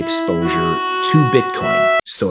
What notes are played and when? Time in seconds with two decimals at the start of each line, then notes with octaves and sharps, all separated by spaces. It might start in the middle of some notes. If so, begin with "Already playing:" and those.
Already playing: E4
0.43 F#4
1.63 E5